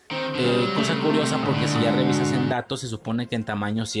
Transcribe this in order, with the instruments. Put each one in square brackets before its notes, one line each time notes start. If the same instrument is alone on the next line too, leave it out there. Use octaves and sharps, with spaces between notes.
[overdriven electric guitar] D#3 [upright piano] C4
[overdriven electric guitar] D3
[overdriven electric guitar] C#3 [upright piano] G3
[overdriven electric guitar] F#3
[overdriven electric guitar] C#3 [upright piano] A3
[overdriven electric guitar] C3
[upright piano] A3
[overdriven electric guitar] C3
[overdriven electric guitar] G#2 [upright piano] D3
[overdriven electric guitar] A2
G#2
[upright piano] D3
F#4